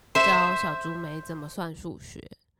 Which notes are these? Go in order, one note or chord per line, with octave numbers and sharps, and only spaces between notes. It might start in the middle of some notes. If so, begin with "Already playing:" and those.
C5 E5